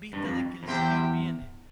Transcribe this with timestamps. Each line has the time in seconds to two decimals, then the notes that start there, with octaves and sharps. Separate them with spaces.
0.13 G2
0.25 F2
0.63 F2
0.68 E2 E4 G4 C5 G5